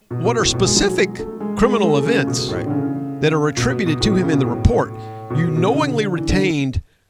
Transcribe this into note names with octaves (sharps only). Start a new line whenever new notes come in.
B2
B2
A2
B2
G#3
F#3
A3
G#3
G#3
A3
A3
C#3
C#3
B2
A2
D3
C#3
B2
B2
A2
B2
C#3
B2
A2
B2
B2
C#3
D3
E3
D3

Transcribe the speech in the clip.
what are specific criminal events right. that are attributed to him in the report, you knowingly retained